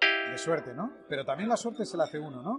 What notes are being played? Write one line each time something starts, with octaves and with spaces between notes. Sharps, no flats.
E4 G4 D#5 F5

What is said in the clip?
de suerte, ¿no? Pero también la suerte se la hace uno, ¿no?